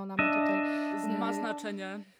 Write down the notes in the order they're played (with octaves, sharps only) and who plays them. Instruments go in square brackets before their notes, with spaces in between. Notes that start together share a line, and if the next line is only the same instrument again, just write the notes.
[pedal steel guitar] D4 D#5 E5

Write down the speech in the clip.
Ona ma tutaj... Ma znaczenie.